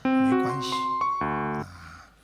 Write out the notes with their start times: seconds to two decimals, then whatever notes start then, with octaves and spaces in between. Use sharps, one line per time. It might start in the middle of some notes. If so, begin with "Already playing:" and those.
0.05 C4
0.32 F#4
0.49 C6
0.72 C6
1.01 C#6
1.21 D2